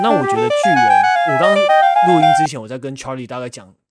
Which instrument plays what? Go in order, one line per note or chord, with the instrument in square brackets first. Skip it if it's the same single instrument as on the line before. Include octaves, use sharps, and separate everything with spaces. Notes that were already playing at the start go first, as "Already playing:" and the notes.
Already playing: [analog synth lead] G5
[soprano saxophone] D4
G4
A4
D5
[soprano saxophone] F5 [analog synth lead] G#5
[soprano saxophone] F#5
G5
F#5
F5
E5
D#5
D5
[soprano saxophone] D#5 [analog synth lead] G5
[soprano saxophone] F5
[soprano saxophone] F5 [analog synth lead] G#5
[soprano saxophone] F5
[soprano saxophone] F5 [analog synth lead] G5